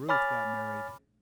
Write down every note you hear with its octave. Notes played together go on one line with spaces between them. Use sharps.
C#5 G#5 B5 D6 F6 A6